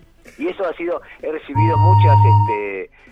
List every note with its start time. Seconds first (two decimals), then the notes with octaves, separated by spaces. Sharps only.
1.55 A2 A#5
1.75 G#2